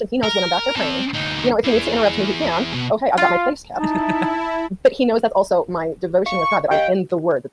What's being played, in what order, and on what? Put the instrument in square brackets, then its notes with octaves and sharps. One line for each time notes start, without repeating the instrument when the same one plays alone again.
[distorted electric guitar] A#4
C4 A5
D2 D#4
E3 G#4
B2
[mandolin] F4
[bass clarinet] D#4 [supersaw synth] E4 [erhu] A5
[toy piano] F5 [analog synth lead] C#6
[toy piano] G4 D#5 F5 [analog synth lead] G5